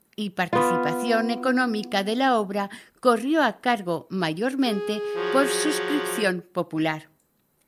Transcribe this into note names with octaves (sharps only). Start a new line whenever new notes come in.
B3 F4
G#4
F3 F#3